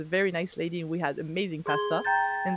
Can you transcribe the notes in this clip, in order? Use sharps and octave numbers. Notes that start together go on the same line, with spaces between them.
G#4 C6 G#6 G7
G5 A#5 G6 A6